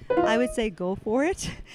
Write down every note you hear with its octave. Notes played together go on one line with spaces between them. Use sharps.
B4
F4
D#5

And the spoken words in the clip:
I would say go for it.